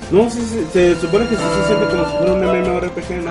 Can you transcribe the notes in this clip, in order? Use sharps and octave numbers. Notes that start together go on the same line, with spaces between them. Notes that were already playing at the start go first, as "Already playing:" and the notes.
A#3
E3 F6
D3 D4 E4
D4
B4 D#5 E5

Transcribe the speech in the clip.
No, sí, sí, se supone que sí se siente como si fuera un MMORPG, ¿no?